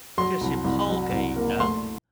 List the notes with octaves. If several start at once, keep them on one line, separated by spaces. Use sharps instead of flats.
F#3 C6
C2
C2
F#3
C2
A#3
A3 C6